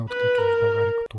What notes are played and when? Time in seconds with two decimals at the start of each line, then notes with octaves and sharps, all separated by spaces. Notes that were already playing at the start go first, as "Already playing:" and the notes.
0.09 B4
0.38 A#4